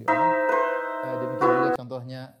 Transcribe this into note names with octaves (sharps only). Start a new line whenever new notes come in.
D#4 C5 E5
B4 C5
B3 E4 F#4